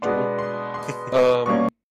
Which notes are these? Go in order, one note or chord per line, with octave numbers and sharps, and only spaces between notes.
B2 G#3 B3 D4 C6
C6
C6
B2 G3 A#3 C#4 C#6